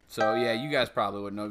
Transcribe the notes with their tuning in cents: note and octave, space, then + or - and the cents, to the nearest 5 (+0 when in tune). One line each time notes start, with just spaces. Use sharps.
E5 -40 G5 +0